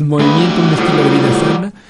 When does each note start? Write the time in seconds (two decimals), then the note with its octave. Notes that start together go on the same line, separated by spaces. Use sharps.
0.19 D2 G#3 B4
0.38 G3 F#4
0.78 A2 F3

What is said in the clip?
movimiento, un estilo de vida sana.